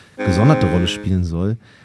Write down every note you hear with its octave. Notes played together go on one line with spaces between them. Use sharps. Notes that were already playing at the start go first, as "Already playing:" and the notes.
G#2 C4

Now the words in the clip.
gesonderte Rolle spielen soll.